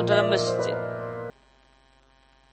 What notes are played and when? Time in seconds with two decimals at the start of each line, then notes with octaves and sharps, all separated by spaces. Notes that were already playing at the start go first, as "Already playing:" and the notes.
Already playing: A#2 F3 A#3 D#5
0.11 E5
0.20 D5
0.29 A#4
0.47 C5
0.59 B4
0.71 A#4